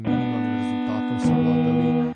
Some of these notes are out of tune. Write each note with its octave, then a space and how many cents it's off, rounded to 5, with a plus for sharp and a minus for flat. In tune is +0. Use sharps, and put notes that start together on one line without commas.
B3 +0 D4 +20
D#3 +40 B3 -20